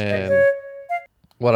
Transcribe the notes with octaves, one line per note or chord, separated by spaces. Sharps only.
D#5
C#5
F5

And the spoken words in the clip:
And crazy. What